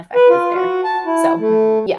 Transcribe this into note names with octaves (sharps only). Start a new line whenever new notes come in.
B4
F4
F#4
A5
E4
A3